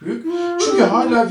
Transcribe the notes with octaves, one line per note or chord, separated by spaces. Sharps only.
E4
F4
A4
G4
F4
E4